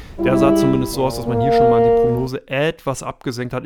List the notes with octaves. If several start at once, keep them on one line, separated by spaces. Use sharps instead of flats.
G3 G#3 E4
A#2
A#3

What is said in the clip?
Der sah zumindest so aus, dass man hier schon mal die Prognose etwas abgesenkt hat.